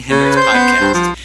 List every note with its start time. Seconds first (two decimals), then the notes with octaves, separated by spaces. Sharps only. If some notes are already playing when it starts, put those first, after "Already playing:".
0.10 C#3
0.24 B4
0.36 C5 C6 G6
0.53 B3
0.80 G2
0.94 F3